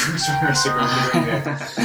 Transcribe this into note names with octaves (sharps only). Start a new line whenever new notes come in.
G5
G5
F#5
C5
D#5